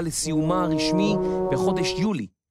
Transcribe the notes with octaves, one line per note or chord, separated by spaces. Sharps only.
D#3
F#3
F#3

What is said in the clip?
לסיומה הרשמי בחודש יולי